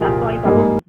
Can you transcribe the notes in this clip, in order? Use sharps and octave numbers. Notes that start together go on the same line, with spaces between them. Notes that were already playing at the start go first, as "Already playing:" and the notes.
Already playing: C2 A#2 F3 F4 G4 G#4 A#4
G#2 G3 A#3